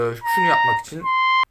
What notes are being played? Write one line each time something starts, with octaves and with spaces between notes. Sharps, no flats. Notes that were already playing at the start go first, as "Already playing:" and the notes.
A#5
C6